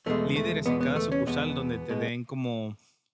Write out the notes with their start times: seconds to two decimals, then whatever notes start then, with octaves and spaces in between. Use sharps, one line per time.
0.06 E2 B2 G#3 A3
0.36 A3
0.66 E2 B2 G#3 B3
0.81 B3
0.96 A3
1.12 C#4
1.27 E2 B2 G#3 B3
1.89 B2 G#3